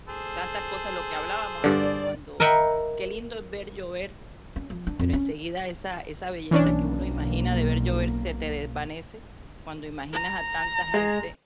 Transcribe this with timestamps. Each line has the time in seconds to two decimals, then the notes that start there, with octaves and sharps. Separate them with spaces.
0.08 G#4 A4 C5
1.64 G2 D3 D5
2.40 A#4 D#5 E5 F#5 G5 B5
4.56 C#4
4.70 F3
4.87 D4
4.99 F2
5.13 C#4
6.51 B1 E3 A#3 C#4 D4
10.13 A#5
10.94 G#3